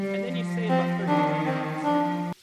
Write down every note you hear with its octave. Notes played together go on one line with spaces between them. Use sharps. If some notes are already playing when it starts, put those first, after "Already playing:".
Already playing: G3
F3
C4
D#3 D4
C4
F3 D4